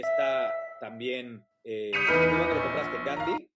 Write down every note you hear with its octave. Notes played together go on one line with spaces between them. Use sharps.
E5
D#6 G6 B6 C#7 D#7 F7
E2 D#4 B4 D#5 F6 B6
A#1
F5 A#5